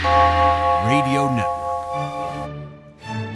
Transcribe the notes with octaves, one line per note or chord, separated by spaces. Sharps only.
C5 F5 G#5 C#6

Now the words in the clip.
Radio Network.